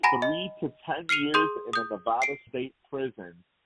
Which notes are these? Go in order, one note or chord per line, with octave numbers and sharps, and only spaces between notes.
F#5 G#5 A#5 B5 A#6
D#5
F6 C7 C#7 D#7 F7
G#4 C6 D#6 G6
D#6 G6
C7 D7